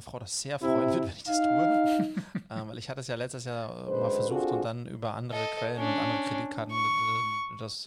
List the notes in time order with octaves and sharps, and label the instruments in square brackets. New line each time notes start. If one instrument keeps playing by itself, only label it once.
[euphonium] C3 [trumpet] E4
[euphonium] D#4 [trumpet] F5
[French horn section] F#2 D3 G#3 B4 C5
C4 D4 F4 F#4 G#4 A4
[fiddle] A4 D#5
C#4 D4
C#6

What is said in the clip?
Frau, das sehr freuen wird, wenn ich das tue. ähm, weil ich hatte es ja letztes Jahr mal versucht und dann über andere Quellen und andere Kreditkarten, das